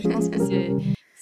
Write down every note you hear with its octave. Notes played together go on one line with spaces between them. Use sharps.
F3 G#3 C#4 F4 G#4
C3 G3 C#4 G4 A#4
C3 D#3 G3